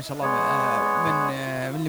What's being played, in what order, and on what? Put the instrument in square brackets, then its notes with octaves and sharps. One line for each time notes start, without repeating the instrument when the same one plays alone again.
[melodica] G#3 B3 C#5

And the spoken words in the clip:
شاء الله آه، من آه، من اللي